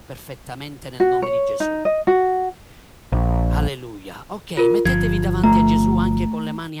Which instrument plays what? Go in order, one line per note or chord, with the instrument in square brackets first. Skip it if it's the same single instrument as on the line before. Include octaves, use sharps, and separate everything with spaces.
[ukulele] F#4
C#5
D#4
D#5
F#4
[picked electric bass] A#1
[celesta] F4 A#4
[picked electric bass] G1 F3 [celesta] G#6
[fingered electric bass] A3 [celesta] A#5